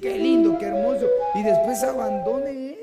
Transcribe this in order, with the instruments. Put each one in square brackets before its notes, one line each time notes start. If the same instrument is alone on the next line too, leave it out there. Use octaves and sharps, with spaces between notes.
[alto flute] G4
E4
F5
C#5
B4
G#5
E5
G5
C5
G5
C#5